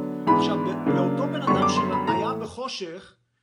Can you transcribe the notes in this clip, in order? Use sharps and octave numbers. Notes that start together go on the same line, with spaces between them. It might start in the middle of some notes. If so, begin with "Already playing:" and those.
Already playing: D3 F#3 B3 D4
G#2 E3 G#3 B3 D4 B5
C#3 F#3 A#3 D4
F#2 D3 G3 B3 C#6
D6
C6
B5
A2 E3 A3 A#5